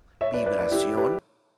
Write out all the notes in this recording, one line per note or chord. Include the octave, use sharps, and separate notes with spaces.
C#5 E5
B4 D5
B4 D5
B4 D5
E4 G4
G4 B4